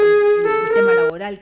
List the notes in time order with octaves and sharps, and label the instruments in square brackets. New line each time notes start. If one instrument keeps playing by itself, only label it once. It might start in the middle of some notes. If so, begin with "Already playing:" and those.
Already playing: [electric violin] G#4
A4
A#4